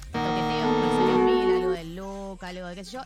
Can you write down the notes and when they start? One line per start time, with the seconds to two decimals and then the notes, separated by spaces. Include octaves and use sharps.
0.14 A#2 D#3 A#3 F#5
0.62 B3 A4
1.00 F#4